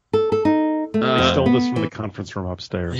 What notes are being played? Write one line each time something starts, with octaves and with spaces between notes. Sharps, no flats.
A4
A4
D#4
A3
F2
B3
E3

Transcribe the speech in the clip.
they Uh, stole this from the conference room upstairs.